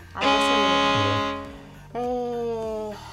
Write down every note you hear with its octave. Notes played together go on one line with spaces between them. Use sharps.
G#3 C#4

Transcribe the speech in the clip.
Α, τόσο λίγο. Ναι. Ε,